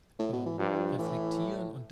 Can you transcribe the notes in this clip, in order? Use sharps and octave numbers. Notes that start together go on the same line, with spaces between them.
A2
B2
E3
G2 F3
E3
F3
A2 E3